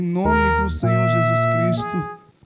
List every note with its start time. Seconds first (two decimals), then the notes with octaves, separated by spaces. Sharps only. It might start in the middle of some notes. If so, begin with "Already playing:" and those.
0.25 D#2 A#4
0.84 A#2 E5
1.77 G#4